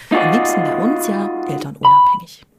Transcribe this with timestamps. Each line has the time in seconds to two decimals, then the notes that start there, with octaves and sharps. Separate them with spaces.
0.12 D#4 F4 F#4 G#4 D5
1.85 B5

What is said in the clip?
Am liebsten wäre uns ja Eltern unabhängig.